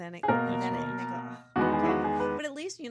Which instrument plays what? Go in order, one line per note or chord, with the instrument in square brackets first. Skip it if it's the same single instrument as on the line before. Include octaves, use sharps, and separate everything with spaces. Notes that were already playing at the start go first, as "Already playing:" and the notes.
[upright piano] G#4
B2 A#3 A#4
E2 D#3 G#3 B3 F#4
G#4
E4
F#4
G#4
B4